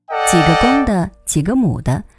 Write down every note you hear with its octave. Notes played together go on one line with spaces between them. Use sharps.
A4 D5 D#5 F#5 G5